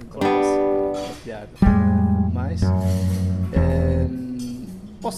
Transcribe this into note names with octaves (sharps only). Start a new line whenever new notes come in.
G3 B3 D4 G4
F2 A2 G3 G#3
F#2
E1 E2